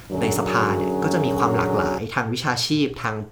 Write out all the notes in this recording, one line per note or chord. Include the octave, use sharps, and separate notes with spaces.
F#2 D3 F#3 C#4 G#4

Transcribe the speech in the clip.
ในสภาเนี่ยก็จะมีความหลากหลายทางวิชาชีพทาง